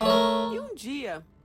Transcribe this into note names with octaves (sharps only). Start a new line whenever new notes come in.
A3 A#4 C#5